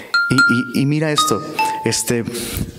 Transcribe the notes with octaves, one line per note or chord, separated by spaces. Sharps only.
F6
F6
D#6
A5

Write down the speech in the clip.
Y, mira esto, este,